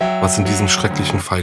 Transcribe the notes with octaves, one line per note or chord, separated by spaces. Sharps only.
F#3 E5 G5
F#3
D2